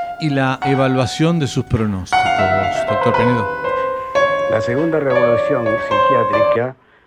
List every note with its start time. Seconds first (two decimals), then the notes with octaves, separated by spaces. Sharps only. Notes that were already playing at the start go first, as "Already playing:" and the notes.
Already playing: F5
0.62 F#5
2.13 F#5
2.26 F5
2.38 E5
2.63 F5
2.75 E5
2.88 C5
3.01 B4
3.14 B4
3.64 C5
4.15 C#5
5.10 C#5
5.15 D5
5.66 C#5
5.91 C5
6.33 D5